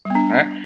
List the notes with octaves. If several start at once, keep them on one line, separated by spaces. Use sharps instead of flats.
G3 B3 D4